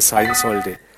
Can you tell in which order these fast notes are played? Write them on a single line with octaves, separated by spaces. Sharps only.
F#5 A6 B6 D#6